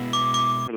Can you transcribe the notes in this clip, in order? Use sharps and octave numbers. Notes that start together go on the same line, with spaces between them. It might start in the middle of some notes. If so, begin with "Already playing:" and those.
Already playing: B2 G#3 B3 E4
D6
D6